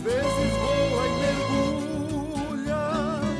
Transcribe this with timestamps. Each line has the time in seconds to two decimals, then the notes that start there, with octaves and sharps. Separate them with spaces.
0.21 A1 C#5 C6